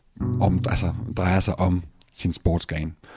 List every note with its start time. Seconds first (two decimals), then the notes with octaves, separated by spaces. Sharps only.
0.21 G2 B2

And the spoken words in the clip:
om, altså, drejer sig om sin sportsgren.